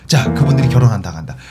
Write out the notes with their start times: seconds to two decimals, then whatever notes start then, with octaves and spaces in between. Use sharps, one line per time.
0.16 A3
0.26 E2 A#3
0.43 C3
0.48 E3
0.61 E2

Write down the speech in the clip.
자 그분들이 결혼한다 간다.